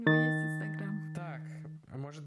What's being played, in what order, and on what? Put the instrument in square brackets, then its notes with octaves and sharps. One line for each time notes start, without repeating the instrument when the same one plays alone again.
[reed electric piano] D#3 A6